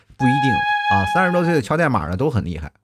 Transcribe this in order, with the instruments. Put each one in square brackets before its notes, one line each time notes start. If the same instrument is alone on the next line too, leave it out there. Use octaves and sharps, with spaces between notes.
[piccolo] G#5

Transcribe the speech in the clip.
不一定啊，三十多岁的敲代码的都很厉害。